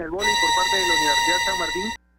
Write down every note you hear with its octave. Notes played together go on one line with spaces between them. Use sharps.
A#5 B6